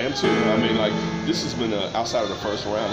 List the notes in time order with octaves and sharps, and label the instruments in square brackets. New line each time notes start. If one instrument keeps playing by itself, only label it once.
[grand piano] E3 A3 G#4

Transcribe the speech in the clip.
am too, man. I mean, like this has been a, outside of the first round.